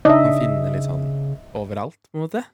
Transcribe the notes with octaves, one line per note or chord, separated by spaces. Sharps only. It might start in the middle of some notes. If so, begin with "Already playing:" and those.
C#3 D4 D#4 D#5 E5